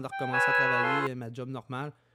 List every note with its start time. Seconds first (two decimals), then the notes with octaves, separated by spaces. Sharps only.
0.12 G5
0.33 B4 C#5 G#5 E6
0.83 F4 A4 C6